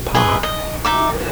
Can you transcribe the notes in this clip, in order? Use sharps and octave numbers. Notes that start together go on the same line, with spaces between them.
G#4 B4 D#5 E5
D#5
D#4 E5 D6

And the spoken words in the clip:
pie.